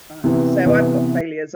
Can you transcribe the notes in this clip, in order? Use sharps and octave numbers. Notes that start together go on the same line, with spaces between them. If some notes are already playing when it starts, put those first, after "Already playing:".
C3 E3 B3
C3 E3 B3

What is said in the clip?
time. So I've got failures